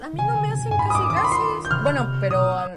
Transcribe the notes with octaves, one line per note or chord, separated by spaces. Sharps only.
D3
C3 G#5
D3
C3
B2
G2 G#5
G#2 B5
D#6
D6
D#3 D6
C6
B5
C6
G6
C3 F6
D3
C3
B2 D#6